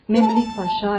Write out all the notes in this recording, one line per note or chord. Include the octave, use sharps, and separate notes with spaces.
B4
A5
A#5
A5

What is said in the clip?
Memlik Pasha